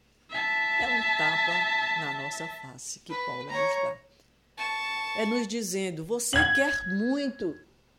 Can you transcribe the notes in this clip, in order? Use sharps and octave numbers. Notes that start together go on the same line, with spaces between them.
E5 A5
B4
C#5 A#5
A5 C#6
G#6 F#7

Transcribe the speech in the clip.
É um tapa na nossa face que Paulo nos dá. É nos dizendo: você quer muito,